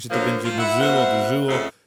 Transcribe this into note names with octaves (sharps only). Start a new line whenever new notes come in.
D3 F3 F#3 A#3
F3 A#3 F4
E4 F#5
B2 A#3 C4 E5 F#5
F2 G#2 C#3 A3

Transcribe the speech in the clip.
się to będzie nużyło, dłużyło,